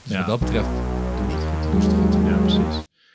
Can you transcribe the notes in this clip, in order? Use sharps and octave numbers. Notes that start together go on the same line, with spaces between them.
B1
D#2
F#3 G#3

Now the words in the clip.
Dus Ja. wat dat betreft doen ze het goed. doen ze het goed. Ja, precies.